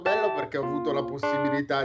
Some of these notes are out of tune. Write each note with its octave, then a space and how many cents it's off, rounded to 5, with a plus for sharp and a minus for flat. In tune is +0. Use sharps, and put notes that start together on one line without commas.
G4 -35 E5 +0 A5 +0
A#3 +40 F4 +0
D4 -5 G#4 +15 C6 +35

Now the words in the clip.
bello perché ho avuto la possibilità